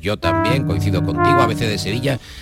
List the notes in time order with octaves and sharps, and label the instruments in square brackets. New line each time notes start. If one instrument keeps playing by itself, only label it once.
[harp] G2 [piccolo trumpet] E4
[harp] D#3 F#3
G2
D#3 F#3
[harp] G2 [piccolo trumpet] F4
[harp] D#3 F#3
G2
D#3 F#3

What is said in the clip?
Yo también coincido contigo. ABC de Sevilla,